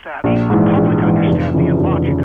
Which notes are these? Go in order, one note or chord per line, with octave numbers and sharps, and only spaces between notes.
A#1
G#2 E3
A#1
G#2 E3
F1
F2 C#3 E3
F1
C#3